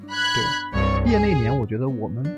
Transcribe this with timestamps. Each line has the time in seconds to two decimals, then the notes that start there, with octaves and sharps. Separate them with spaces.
0.10 B5 F#6 G#6
0.73 C2 G2 C#5
1.06 G#4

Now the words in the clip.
对，毕业那年我觉得我们